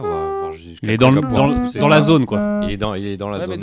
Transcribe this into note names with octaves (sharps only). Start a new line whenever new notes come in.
G#4
G4
C4
B3
G#3
B3
G#3
G#3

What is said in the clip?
voire, voire Il est dans, le- dans, dans la zone, quoi. Il est dans, il est dans la Ouais, mais zone.